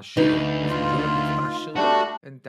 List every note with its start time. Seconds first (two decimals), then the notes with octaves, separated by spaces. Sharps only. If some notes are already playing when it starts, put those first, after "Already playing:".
0.17 D2 D3 D#4 B4
0.69 F4
1.76 G3 A3 D4 F#4